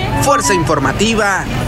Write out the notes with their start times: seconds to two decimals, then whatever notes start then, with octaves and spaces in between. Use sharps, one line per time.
0.10 C#4 A5
0.26 C#4 D6
0.42 C#4 B5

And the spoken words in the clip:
Fuerza Informativa,